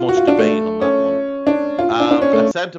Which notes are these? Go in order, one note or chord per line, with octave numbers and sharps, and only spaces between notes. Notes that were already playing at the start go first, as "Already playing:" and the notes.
Already playing: F4
F#4
F4
D4
A3
C#4
D4
F4
F4
D4
D4
C#4
A3